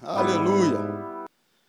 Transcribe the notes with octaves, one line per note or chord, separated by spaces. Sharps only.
G#2 G3 B3 E4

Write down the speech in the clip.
Aleluia.